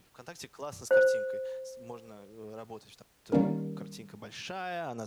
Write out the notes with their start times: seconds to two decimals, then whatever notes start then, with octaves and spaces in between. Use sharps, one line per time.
0.91 C5
3.32 D#3 G3 A#3 C#4 A#4